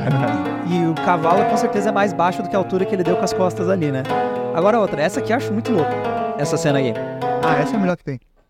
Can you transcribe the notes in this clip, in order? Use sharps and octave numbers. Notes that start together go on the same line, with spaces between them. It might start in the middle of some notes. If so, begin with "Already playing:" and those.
Already playing: A#2 G#3
C#4
F#3
D4
A#2 C4
F#3
C#3 C#4
E3 A#3
B3
A#3
G3 B3
C#3
A#2
F3
A#2
A3
A3 A#3
A2
A2
A2
G#3 B3 C4
B2
G#3
G#3
A2
A2
A2 C4
B3
G#3
A#3
A3
E3
A3
C3
C#3 B3
C#3 B3 C4
F3